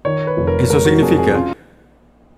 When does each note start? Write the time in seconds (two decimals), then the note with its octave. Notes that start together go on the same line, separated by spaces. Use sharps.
0.05 D#3 C#5
0.27 B4
0.37 F1
0.47 A#4
0.70 G#3 A#4
0.85 F#4
1.02 F2 G#4
1.18 G#4
1.34 C#4 F4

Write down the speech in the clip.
Eso significa